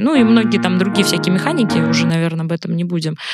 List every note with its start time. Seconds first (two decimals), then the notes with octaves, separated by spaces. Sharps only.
0.15 A#2 A#3 F4
0.92 D#3 G#3 F4 A#4
1.69 A#2 A#3 C#4 A#4